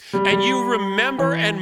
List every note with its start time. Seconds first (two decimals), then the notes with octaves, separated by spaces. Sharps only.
0.13 G3
0.31 G3
1.18 E3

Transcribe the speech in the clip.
and you remember and